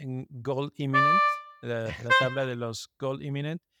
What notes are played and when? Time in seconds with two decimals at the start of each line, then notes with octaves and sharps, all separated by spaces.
0.94 D5
2.10 C5